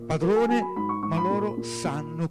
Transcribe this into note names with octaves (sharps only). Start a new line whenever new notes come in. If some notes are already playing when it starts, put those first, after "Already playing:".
Already playing: A#2
F#3 A#4
G#5
F#3 G#5
B5
G#2 B5
C#6
G#2 C#6
B5
A#2
A#2
A#2